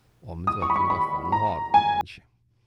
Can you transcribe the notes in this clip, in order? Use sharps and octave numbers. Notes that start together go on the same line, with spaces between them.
D#6
C#6
B5
C#6
B5
A#5
G#5